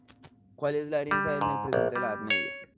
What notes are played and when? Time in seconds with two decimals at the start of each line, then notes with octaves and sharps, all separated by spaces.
1.11 G3
1.41 G#2
1.73 A#1
1.95 G3
2.30 C#5